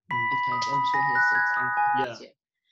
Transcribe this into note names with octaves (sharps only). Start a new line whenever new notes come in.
B5 B6
B5
D#6
B5
G#5 A#6
F#6 A#6
F#6 G#6
D#6
G#5